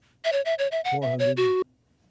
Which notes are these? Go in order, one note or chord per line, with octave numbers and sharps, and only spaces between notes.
E5
C#5
E5
C#5
E5
F#5
E5
C#5
F#4